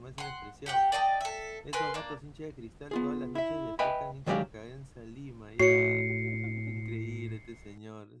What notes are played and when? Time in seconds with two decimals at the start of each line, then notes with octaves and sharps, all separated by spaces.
0.18 F#5 C6
0.66 G4 F#5 G5
0.92 D5 D#5 G5 A5
1.21 A4 E5
1.73 A#4 B4 G#5 C6
1.94 A#3 D4
2.91 B3 F4 G#4
3.35 E4 E5
3.79 B4 D#5 E5 G5 G#5 B5
4.26 D#3 F#3 G#3 G4 D5 F5
5.59 A2 F#4 C#5 C7 C#7